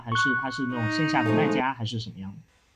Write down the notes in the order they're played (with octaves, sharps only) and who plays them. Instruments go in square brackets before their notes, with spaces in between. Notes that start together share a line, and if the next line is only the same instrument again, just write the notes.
[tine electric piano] C#6 F#6
[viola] D#4
[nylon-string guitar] F3 G#3 A3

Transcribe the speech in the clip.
还是他是那种线下的卖家，还是什么样的？